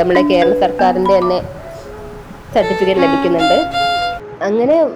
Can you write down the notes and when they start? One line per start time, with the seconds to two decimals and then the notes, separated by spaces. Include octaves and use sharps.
0.15 D4
0.42 B4
0.79 B3
1.06 B5
1.22 D6
2.61 A4
2.96 C#4
3.39 F5
3.72 F5